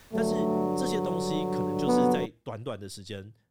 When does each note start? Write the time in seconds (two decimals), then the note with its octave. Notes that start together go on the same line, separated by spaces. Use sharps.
0.12 G2 D3 F#3 A3
1.86 B3